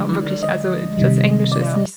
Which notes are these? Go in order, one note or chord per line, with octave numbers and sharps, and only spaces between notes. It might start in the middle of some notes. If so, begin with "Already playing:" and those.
Already playing: D3 F3 G#3 D5
D#5
C3 D#3 G3
D5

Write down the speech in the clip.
auch mhm. wirklich, also das Englische ist ja. nicht